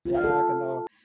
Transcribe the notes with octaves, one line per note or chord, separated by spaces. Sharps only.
F4
F5
A4